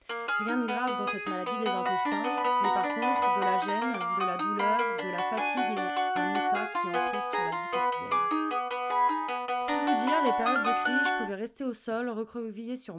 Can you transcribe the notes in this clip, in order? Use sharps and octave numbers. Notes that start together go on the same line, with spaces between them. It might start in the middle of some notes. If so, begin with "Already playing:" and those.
A#3
G#4 F6
D#4
B3
B3
G#4 D#6
D#4
B3
B3
F#4 B5
D4
A#5
B3
B5
B3
F#4 A#5
D4
B5
B3
B5
B3
F#4 B5
D#4
A#5
A#3
D6
A#3
F#4 D#6
D#4
A#3 B5
A#3
D4 B5
F#4
D4 G#5
F#4
D4 F#5
F#4
D4
F#4
G#4 F5
F4
B3 G#5
B3
G#4 A#5
F4
B3 B5
B3
G#4 D6
D#4
B3
B3
G#4 B5
D#4
B3
B3
D4 A#5
F#4
D4 B5
F#4
D4 D#6
F6
F#4 D#6
D4 F#6
F#4